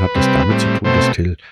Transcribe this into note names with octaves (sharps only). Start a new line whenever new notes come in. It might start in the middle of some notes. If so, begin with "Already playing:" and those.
Already playing: B4
C3 G3 C4
A2 G3 C4
B2 A3 C4 C5